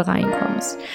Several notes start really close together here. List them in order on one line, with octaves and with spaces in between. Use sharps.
D#5 A#4 D4 F4 C#4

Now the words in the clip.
reinkommst.